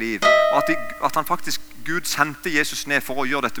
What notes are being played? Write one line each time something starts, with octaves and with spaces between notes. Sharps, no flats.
D#5 E5